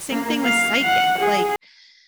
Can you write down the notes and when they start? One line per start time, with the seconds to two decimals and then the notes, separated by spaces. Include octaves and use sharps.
0.11 A#3
0.45 F5
0.83 F#5
1.19 G#4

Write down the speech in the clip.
Same thing with psychic. Like